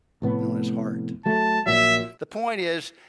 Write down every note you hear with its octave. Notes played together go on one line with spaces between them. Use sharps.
F1 A2 B3
F#3 A3 A5
A#1 A#2 F#3 E5